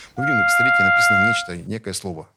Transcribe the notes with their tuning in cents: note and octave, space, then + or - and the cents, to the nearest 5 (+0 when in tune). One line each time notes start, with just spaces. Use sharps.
F5 +0